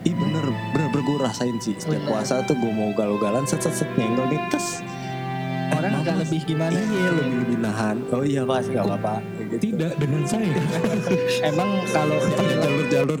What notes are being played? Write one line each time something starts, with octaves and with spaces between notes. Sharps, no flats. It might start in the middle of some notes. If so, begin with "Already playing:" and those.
Already playing: A2 F3
B5
A5
B5
B2 G3 B5
G5
E5
B2 G3 C5
E4
F4
C3 F3 G4
C3 F3 A4
B4
G4
E4
G4
A2 E3 G3
B2 G3 E4
F4
A4
B4
B2 G3 C5
D5
B4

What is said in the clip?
ih bener, bener, bener gue rasain sih. Setiap Bener. puasa tuh gue mau galau-galan, set, set, set, nyenggol nih, tes. Orang agak lebih gimana? Iya, gitu ya? lebih lebih nahan. Oh iya pas, nggak apa-apa. Gitu. Tidak dengan saya. Emang kalau Pada jalur-jalur